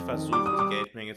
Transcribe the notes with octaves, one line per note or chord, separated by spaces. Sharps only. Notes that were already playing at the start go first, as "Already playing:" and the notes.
Already playing: F2
D#3
G3 D6
D#6
G3
D6